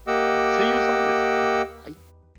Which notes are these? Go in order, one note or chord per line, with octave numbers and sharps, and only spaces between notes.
A#3 G4 D#5 F#5 D6 E6